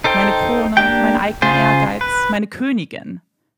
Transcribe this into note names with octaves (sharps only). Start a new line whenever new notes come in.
D#4 A4 C5 G5
A#3 D4 G4 G5
C#3 F4 G#4 C5
B4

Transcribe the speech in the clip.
Meine Krone, mein eigener Ehrgeiz, meine Königin